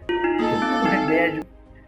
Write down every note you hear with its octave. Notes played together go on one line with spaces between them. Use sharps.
F4
D#4
A#3 A4
C4
D#4
D#4